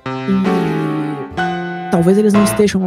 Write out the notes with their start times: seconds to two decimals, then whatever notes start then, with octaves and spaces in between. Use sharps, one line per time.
0.06 C3
0.44 G#3 A3 C#4 F#4 G4 A4
1.37 F3 F#5 F#6
2.34 A#1 A2 G#3 E5 C6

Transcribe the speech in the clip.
e talvez eles não estejam